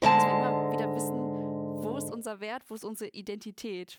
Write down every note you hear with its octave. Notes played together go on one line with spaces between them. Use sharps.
G#2 D3 G#3 A5